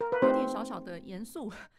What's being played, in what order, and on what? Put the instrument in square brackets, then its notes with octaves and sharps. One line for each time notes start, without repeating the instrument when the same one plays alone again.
[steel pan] A#4
B4
A3 C4 D#4 G4 C5